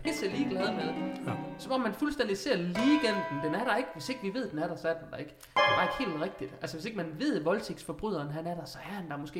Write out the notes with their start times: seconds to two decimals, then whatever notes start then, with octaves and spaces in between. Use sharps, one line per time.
0.05 D4 E4 A4
0.31 F#2 C#3 B3
0.60 E3 F#3 G3 A#3 D#4 F#4
0.80 C4 E4 G#4 F#5 G5
0.96 F#3 A#3 C4 D#4
1.27 D#3 C#4 D4 F#4 C5 G5
2.75 E4 B4 E5 G6 C#7
5.56 C#5 D5 G#5 C6